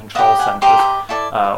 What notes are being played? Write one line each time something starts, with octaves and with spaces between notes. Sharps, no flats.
G4 B4 D#5 E5 F#5
F#5 G#5
G4 B4 D#5 A#5 C6
E4 A4 D5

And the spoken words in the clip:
control centers uh,